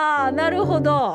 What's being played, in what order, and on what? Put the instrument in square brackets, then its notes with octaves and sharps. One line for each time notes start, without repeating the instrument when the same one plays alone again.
[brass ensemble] F#2 D4
[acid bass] C#3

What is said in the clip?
はーなるほど。